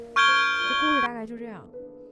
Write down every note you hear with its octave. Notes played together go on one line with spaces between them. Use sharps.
C#6 F6 G6 G#6 D7 G7